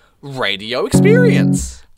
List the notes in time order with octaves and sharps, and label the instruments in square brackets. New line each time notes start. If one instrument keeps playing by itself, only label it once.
[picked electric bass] C#3 F#3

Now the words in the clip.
radio experience.